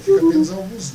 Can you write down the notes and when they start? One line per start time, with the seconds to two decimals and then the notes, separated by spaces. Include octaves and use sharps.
0.07 G4
0.21 E4
0.33 D#4